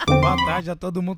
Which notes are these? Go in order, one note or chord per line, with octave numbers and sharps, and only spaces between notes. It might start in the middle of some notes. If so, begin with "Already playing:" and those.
E2 D3 F3 C4 D6
C6
B5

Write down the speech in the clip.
Boa tarde a todo mundo.